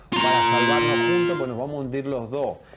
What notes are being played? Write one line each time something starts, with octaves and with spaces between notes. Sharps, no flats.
F4 A#5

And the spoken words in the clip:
para salvarnos juntos, pues nos vamos a hundir los dos.